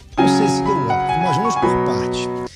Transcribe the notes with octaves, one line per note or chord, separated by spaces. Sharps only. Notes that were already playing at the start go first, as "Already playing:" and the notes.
C#3 F#3 G#5
G#5
B5
F#5
G#5
G#5
B5
C#6
G#5
B2 F#3 B5